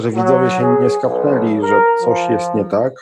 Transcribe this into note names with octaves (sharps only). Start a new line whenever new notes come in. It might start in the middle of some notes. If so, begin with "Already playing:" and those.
F#3
G#4
B1
A#4
F3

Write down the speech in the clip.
że widzowie się nie skapnęli, że coś jest nie tak.